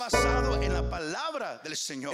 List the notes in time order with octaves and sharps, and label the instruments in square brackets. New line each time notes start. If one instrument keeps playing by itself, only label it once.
[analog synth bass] A#1 [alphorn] C#3 [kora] B4 D5 F#5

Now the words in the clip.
basado en la palabra del Señor.